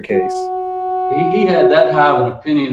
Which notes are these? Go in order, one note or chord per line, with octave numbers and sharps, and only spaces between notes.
F#4
F#4